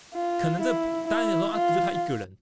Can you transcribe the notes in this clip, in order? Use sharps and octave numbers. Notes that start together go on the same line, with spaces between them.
F4
E4
E4
F4